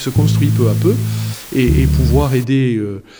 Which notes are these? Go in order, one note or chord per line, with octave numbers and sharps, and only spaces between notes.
A2 E3
D2 F#3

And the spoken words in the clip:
se construit peu à peu, et, pouvoir aider euh,